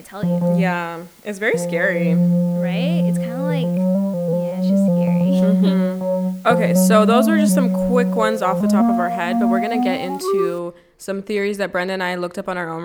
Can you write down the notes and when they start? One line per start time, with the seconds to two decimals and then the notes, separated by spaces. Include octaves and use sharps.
0.23 F3
0.41 F3
1.54 F3
3.50 E3
3.64 F3
3.77 F#3
3.95 G3
4.14 F3
4.28 E3
4.33 F3
4.52 F#3
4.70 G3
4.88 F3
5.07 F3
5.21 F3
5.25 F#3
6.01 F#3
6.50 F3
6.75 F#3
6.94 G3
7.12 A3
7.30 G#3
7.49 F#3
8.23 F3
8.42 F3
8.60 G#3
8.80 A#3
9.73 B3
9.91 C4
10.10 C#4
10.21 F#4
10.28 G4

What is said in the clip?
to tell you, Yeah, it's very scary. right? It's kind of like, yeah, it's just scary. hmm Okay, so those were just some quick ones off the top of our head, but we're gonna get into some theories that Brenda and I looked up on our own.